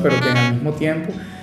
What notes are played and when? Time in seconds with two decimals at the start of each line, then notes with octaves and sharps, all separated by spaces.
0.09 C#4
0.21 D4
0.35 C#4